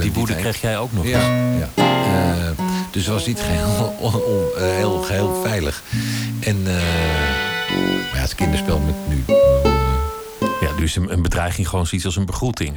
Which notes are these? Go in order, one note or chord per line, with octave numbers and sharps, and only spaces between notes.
B2 C#5
C3 F3 A#3 D4 G#4
F#3
E3
G#3
B4
F#3
F#3
A#2 A3 C#4
G2 F#4 A4 B4 F#5
F#1 B5
G3
C#5
A4
C5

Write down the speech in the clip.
Die woede kreeg jij ook nog ja, eens. Ja, dus het was niet geheel, on- on- eh, heel, geheel veilig. En, maar ja, het kinderspel met nu. Ik bedoel, Ja, dus een, een bedreiging gewoon zoiets als een begroeting.